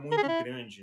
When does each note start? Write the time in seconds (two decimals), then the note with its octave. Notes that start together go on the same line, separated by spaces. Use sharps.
0.12 A#4
0.17 G#4
0.23 C#4
0.29 E4